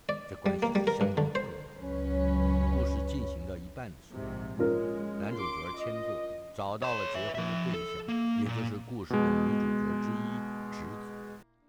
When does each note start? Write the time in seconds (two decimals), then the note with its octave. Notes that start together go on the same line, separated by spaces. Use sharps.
0.09 D5
0.46 G3
0.62 A#3
0.75 G3
0.87 A#4
1.01 G2
1.17 D3
1.35 C5
1.79 C#2 F#2 C#4 B4
4.12 A#1 G#2 C3
4.59 G#3 C#4 F4 A#4
5.34 C6 D6
5.76 D#5
6.82 C#5 C6
7.15 B4 E5
7.35 F3 E5
7.73 A4
8.08 A#3
8.46 A#2
9.10 B2 G#3